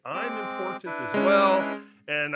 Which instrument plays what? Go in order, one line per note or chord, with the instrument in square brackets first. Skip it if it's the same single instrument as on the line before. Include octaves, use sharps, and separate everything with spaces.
[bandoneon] G#3 C4 D6
D4 E4 B4
[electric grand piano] G#3 C#4